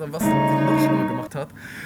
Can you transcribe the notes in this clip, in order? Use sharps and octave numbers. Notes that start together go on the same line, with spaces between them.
C#3 G3 A3 D#4 C#5